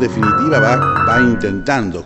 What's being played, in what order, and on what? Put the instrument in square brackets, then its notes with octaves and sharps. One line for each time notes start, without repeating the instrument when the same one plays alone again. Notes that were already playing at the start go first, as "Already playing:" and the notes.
Already playing: [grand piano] F#2
C#3
E6
G#1
C#3 F#6
F#1 E6
D#6
F#1 E6
F#2 F#6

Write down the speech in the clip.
definitiva va, intentando,